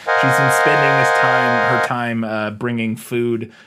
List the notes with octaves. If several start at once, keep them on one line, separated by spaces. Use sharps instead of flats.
A#4 C5 D#5 F5 F#5 G#5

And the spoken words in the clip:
She's been spending this time, her time, uh, bringing food